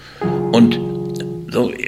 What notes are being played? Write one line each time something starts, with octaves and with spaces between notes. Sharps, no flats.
C#3 E3 F#3 F4 G#4